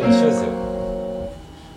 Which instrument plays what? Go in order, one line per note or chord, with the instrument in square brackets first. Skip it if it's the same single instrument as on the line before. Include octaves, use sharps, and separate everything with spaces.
[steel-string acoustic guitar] F#3 A#3 C4 C#5